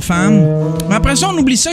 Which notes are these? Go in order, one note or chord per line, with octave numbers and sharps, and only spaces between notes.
D#3
E3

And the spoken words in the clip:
femme. Mais après ça, on oublie ça.